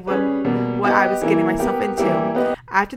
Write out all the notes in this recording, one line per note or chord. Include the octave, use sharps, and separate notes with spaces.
G3 C#4 G#4 B4
B2 G3 A#3
B3 G4 B4 D#5
E3 A#3 E4
B3 G4 A#4
E3 G3 A#3 E4 G4
B3 G4 B4 D#5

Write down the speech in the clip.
what what I was getting myself into. After